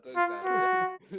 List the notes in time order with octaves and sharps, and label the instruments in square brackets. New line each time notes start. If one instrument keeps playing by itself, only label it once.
[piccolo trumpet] F4
F#4